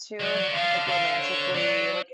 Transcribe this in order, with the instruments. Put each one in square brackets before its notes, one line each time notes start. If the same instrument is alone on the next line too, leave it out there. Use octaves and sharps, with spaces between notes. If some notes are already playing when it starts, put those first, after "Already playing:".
[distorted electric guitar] F#3 [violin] D5
[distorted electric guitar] F#3
D3
[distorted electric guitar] F3 [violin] F5
[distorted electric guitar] D3
[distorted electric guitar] D3 [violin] F5
[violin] C#5
[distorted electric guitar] F#3 [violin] D5